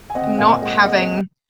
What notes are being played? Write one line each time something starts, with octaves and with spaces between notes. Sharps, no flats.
G#5
C4 D#5 F#5
A#2 F5 G#5
G#3 D#5 F#5
C4 D#5 F#5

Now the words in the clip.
not having